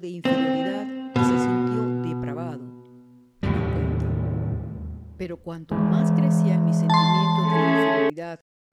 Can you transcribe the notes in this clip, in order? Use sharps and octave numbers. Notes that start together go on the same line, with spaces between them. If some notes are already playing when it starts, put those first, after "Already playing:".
C4
B2
D#2 A2 C3 G3
E3 G#3
A5 C6
A3 C#4 G#4